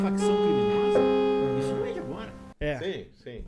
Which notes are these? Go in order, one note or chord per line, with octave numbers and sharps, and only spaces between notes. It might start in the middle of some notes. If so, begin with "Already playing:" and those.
Already playing: G3
G#4
C4